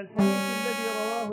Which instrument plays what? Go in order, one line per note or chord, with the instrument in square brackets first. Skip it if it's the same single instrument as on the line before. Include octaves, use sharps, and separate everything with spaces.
[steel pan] G3 [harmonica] C#4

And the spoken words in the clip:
الحديث الذي رواه